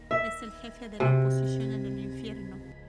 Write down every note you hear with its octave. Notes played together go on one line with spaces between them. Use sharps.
E5
C3